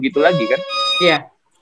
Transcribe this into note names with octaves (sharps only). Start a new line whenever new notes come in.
C#5
D#6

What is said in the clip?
gitu lagi kan Iya.